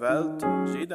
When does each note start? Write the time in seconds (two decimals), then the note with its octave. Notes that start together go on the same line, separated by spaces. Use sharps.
0.09 D#3
0.42 F#3 C#4 G#4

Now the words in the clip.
Welt jede